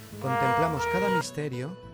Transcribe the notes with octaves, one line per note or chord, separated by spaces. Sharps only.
A#3
A#4